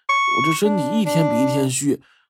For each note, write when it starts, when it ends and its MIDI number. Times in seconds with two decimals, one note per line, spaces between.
0.09 0.55 85
0.64 0.99 62
1.06 1.63 62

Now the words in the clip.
我这身体一天比一天虚，